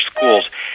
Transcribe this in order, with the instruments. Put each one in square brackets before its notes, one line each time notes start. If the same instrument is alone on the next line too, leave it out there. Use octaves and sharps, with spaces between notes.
[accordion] D#5